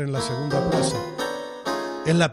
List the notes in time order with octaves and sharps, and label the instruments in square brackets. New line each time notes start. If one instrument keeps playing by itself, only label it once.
[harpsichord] A3 A#3 E4
A#1 A2 G4
C3 D#3 A#3 C#4 F#4
F4 B4
B3 D4 A4 C#5 G5 A#5
A3 C#4 D#4 F4 G#4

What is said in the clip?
en la segunda plaza es la